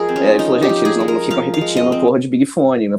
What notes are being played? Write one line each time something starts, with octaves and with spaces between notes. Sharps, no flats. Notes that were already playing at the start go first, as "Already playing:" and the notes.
Already playing: F3 G#3 G#4 A#4
C4
C#4
F3 D#4
G4
F3
G#4
G#3
A#4
F3 F5
F5
G#3
D#5
C4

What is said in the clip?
É, ele falou, gente, eles não, não ficam repetindo a porra de Big Fone na